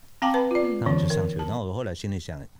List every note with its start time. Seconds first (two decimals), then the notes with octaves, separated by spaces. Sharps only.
0.22 C4 F5 G5 A5 A#5 D6
0.34 B4 A5 B5
0.51 F4 D5
0.86 D3 E3 B3 C#4
1.10 A#4
1.39 A5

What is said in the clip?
那我就上去。然后我后来心里想，